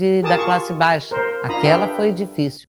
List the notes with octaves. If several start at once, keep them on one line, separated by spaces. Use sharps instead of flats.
G4 G#4 A#4 A5 D6 D#6
F4 C#6
A#4 C5
D4 F4 F5 A#5 B5 D#6
D4 G4 A4 B4 E5 G5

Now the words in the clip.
e da classe baixa. Aquela foi difícil.